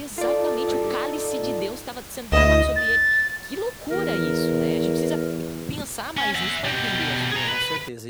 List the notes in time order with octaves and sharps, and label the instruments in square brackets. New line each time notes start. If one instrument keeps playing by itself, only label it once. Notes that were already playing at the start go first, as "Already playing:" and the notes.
[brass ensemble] D#4 A4 [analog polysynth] F4 D5
[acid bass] D2 [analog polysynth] E4 E7 [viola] D#5
[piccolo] A6
[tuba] E2 [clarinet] A#4
[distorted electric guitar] C#4
E5 F#5
B2 G3
G#4 A#5
B4